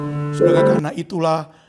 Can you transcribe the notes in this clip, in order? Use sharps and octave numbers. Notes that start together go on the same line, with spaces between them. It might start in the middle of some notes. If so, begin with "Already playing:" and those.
Already playing: D3
D3 A3 C4 F4 C5
G3